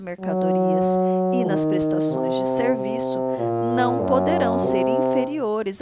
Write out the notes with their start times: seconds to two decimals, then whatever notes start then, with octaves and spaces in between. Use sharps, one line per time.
0.21 F#3
1.47 D#3
2.11 C3
2.74 C3
3.37 A#2
4.00 F#2
4.64 C3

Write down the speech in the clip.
mercadorias e nas prestações de serviço não poderão ser inferiores